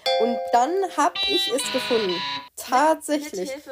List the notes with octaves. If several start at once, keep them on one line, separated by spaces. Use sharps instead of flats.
C5 F5 G5
G4
G#3 B4
C#4 B5